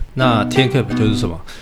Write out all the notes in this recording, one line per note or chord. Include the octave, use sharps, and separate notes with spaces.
B2 B3 D#4
C2 G4 G5
B2 B3 D#4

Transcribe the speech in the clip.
那 TNCAP 就是什么？